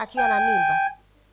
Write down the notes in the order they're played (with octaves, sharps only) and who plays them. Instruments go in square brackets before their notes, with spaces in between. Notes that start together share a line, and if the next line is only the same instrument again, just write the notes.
[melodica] G5 G#5